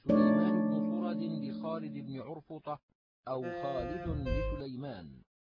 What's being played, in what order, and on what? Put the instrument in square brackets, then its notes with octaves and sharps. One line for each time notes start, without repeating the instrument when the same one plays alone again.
[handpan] F3 A3 D4 D#4 C#5 D5
[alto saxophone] F3
[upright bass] F#2
D#1 D2
[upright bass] D1 G#1 [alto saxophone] C5